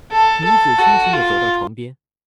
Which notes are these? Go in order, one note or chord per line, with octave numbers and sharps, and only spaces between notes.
A4
A4
F#4
F4